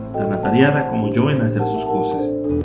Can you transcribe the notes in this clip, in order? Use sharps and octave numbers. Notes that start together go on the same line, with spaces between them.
F#4 A4 D#5 G5
C5 F#5 A5
C5 F#5 A5
D4 G4 C5
D4 G4 C5
D#4 G4 A#4 F#5 A5
D#4 G4 A#4 F#5 A5
D4 A4 C5
D4 A4